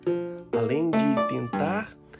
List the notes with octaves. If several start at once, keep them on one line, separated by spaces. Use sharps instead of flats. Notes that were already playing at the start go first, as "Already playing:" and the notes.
F3
A#3
A3
D5
G2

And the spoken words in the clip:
Além de tentar